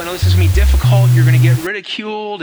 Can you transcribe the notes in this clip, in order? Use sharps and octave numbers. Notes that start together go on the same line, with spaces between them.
F#2
C2
B2